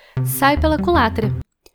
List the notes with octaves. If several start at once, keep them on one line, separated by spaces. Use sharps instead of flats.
C3
D#2
G3
F2
C3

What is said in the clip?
sai pela culatra.